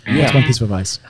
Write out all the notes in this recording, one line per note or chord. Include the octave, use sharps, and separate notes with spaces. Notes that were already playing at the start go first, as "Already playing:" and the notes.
G#2
A#2
C#3
D#3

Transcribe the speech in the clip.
yeah. What's one piece of advice?